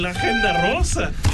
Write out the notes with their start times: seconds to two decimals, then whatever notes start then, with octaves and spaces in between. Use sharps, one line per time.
0.16 G5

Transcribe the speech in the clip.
la agenda rosa.